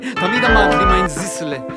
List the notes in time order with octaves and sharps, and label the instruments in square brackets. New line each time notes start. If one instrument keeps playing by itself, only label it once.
[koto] A4
A#4
B4
[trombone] D3 [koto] C4 C5
[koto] B3 B4
A4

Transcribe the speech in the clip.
תמיד אמרת לי מיין זיסלה,